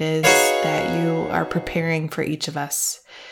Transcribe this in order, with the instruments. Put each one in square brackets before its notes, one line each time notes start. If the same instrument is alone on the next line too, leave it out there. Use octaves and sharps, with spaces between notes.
[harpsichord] D#4 F#4 G#4 B4 C#5 F5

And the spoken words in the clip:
is that you are preparing for each of us